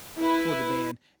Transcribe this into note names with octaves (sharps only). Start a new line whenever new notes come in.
E4 B4